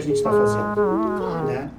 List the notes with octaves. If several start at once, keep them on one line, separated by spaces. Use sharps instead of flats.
G#4
A3
G#3 G#4
G#3 G#4
F#3 E4
A3
F#4
G#3
F#3 A4
E3
D#3 G#4